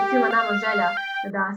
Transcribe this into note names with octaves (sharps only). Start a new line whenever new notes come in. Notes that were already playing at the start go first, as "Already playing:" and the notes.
Already playing: G4
F5
G5